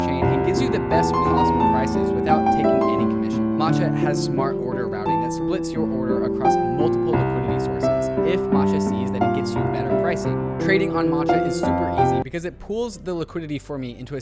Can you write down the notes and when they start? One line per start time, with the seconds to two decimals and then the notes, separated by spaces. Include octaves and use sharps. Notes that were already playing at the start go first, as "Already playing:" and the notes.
Already playing: F2
0.22 C2
0.56 A#2
0.91 E2 A5
1.14 C6
1.25 E2
1.37 A#5
1.60 A2 A5
1.94 G3
2.29 A2 G5
2.46 G5
2.64 G3 E5
2.81 C6
2.98 A2
3.33 A2
3.68 D3
4.02 F3
4.37 G3
4.72 G3
5.06 E3 A5
5.40 E3
5.75 A2
6.09 G3
6.45 F3 G5
6.79 A#2
7.13 C2
7.48 C2
7.83 C3 E5
8.17 G3
8.52 G2
8.87 G2
9.21 A#2 F5
9.56 C2
9.90 G3 E5
10.25 C3
10.59 E3
10.94 E3
11.29 F3 F5
11.63 F2
11.98 C3 G5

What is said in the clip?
Chain, and gives you the best possible prices without taking any commission. Matcha has smart order routing that splits your order across multiple liquidity sources if Matcha sees that it gets you better pricing. Trading on Matcha is super easy because it pools the liquidity for me into a